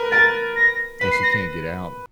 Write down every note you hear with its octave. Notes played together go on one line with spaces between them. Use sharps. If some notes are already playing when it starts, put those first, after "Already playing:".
Already playing: A#4 B4
A#4 A6
A#6
B4 B6
C7
A#6